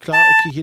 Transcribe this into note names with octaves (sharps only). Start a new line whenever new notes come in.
A5